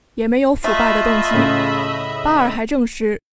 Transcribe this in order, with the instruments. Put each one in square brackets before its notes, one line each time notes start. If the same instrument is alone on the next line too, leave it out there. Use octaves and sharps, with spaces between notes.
[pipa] A3 [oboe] F4 [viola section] D#5 E5 B5
[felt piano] C#2 A2 C#3